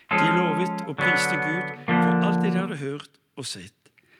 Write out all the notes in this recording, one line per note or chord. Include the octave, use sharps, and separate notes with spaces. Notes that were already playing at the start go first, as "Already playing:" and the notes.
F3 G#3 C#4 F4 A4
D3 F#3 B3
D3 F3 A#3